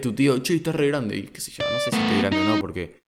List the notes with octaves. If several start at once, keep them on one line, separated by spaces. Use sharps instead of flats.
D5
A3 B3
D#4